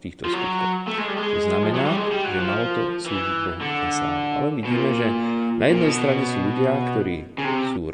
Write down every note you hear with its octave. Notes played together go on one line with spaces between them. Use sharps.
F3
F#3
A3
G#3
G3
G#3
F3
F#3
G3
G#3
G3
F#3
F3
E3
D3
B2
A#2
A#2
B2
C#3
C3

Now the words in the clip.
týchto skutkoch. To znamená, že malo to slúžiť Bohu na slávu. Ale vidíme, že na jednej strane sú ľudia, ktorí sú